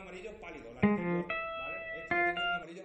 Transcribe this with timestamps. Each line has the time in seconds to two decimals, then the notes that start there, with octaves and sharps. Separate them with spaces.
0.83 G#3
0.98 F3
1.30 E5
2.11 F4
2.37 F5